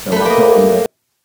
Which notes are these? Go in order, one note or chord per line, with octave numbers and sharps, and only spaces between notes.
A3 A#3 G4 B4 D#5